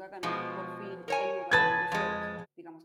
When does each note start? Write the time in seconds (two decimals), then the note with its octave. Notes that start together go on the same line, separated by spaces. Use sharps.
0.23 B2 F3 G#3
1.08 A#4 C#5 G#5
1.51 E2 B4 A5 G#6 A6
1.92 F2 G#3